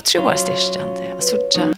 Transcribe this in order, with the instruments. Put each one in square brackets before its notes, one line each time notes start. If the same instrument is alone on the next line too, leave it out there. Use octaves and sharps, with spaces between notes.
[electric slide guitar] F#3 C#4 F4 [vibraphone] C#5
[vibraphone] B4
C#5
C#5
[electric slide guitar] F#3 A#3 C#4 [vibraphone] D#4